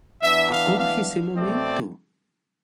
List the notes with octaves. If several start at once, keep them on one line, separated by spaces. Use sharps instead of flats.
E3 B3 D4 E5
F5
F5
B2 A3 C4 D5